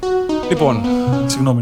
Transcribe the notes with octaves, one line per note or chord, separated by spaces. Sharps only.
F#4
D#4
B3
A#3
B3
C#4